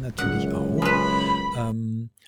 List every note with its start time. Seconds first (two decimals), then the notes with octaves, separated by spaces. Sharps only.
0.18 C#2 F#2 F#5
0.82 F3 B4 B5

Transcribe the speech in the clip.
natürlich auch. Ähm,